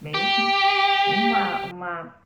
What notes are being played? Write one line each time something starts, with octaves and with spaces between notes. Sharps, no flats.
G4